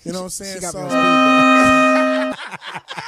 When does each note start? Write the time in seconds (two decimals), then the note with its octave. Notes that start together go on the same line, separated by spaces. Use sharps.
0.88 C4 D#5